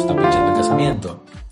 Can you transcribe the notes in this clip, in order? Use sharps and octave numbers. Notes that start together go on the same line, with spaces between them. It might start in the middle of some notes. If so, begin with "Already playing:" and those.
Already playing: F3 E4
D3
G4
D2 F4
D4
A3
D3